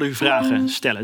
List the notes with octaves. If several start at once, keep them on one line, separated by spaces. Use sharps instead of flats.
D#4
E5
C4